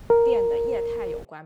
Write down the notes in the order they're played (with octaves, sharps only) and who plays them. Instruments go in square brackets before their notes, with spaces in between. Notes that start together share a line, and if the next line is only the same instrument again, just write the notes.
[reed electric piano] A#4